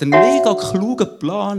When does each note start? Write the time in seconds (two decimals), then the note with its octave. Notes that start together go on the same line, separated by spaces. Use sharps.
0.12 D4 F#4 C#5 E5 F#5